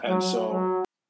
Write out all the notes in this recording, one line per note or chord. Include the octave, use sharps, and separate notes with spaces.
F#3
F#3